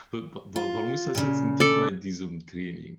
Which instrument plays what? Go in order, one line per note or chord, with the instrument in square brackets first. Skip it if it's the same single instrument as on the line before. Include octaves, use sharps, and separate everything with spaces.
[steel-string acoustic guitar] F4
A#2 C#3
[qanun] A4 D5